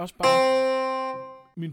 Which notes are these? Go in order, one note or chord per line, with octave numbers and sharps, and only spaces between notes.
C4